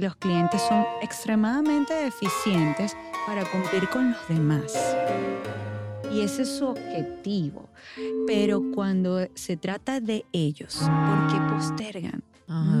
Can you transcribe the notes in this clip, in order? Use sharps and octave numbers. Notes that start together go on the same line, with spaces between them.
F4
A#3
A#5
A#4
G#4 A4 C5 C#6
E4 A#5
A#4 C#6
D#4 C5
E4 B4 D#5 B5
A3
D4 D#4 G#4 C5 C#5 F5
G3 A#3 C#4 D5
G#2
C#4
F4
C4 A4
D#3 C#4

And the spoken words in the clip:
los clientes son extremadamente eficientes para cumplir con los demás. Y ese es su objetivo. Pero cuando se trata de ellos, ¿por qué postergan?